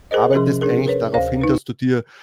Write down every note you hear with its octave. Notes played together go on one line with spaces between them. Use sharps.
G#4 A#4 C5 D#5
C3 F3 C#4 G#4
D4 G#4 A#4
A#4 B4 C#5
D2 C5 F5 A#6
D#4 B4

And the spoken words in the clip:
arbeitest eigentlich darauf hin, dass du dir